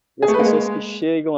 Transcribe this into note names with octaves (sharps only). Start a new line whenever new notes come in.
G#4
A3
B4
A#3
G#3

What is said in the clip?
E as pessoas que chegam